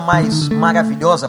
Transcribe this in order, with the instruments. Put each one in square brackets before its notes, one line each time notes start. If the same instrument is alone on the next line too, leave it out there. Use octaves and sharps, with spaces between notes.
[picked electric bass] D#3
A3
D#3
D3
A3